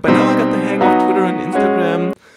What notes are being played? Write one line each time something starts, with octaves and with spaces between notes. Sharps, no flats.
B2 G3 C4 D#4
F#3 B3 D#4 F#4
G#3 C#4 F#4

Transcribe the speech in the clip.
But now I got the hang of Twitter and Instagram,